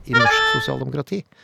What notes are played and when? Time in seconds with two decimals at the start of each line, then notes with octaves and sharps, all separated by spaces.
0.14 A#4
0.20 D5
0.25 G#5
0.31 A4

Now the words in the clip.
i norsk sosialdemokrati.